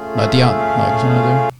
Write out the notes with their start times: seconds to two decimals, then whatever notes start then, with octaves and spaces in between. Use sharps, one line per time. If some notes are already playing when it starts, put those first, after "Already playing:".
Already playing: A3 C#4 F4 G#4
0.17 E5
0.29 F5
0.39 E5
0.58 F5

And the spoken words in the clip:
Nej, det är Nej, vad säger du?